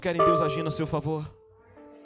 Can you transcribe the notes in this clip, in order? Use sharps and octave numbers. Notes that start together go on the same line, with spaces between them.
G4 A4 D#5 D6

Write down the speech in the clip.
querem Deus agir no seu favor?